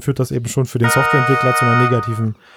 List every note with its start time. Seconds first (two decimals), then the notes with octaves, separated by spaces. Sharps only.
0.84 A#4 D#5 F#5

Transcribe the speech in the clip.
führt das eben schon für den Softwareentwickler zu einer negativen